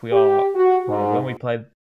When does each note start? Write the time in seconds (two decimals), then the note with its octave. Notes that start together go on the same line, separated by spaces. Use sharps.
0.12 G4
0.56 F#4
0.89 G#2